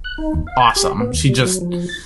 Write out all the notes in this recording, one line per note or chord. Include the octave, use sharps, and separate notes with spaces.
F#6
D#4
D#2
F5
G#5
G4
B3
D#2
G3
F#3
F3
A6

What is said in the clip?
awesome. She just